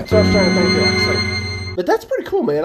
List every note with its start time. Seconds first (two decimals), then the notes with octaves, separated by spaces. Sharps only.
0.12 F#2 A2 G#3 A#3 F#4 C7